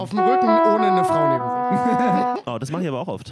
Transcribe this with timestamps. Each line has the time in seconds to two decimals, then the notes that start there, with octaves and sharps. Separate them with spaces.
0.17 F#4
0.47 E4
0.78 F#4
1.08 E4
1.39 B3